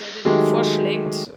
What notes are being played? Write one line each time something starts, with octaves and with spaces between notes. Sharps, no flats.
D#3 F#3 G#3 A3 G4